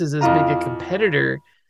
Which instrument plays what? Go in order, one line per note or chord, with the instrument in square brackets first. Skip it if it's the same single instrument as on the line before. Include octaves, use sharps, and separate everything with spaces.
[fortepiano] F2 E3 F4 A#5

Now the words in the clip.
is as big a competitor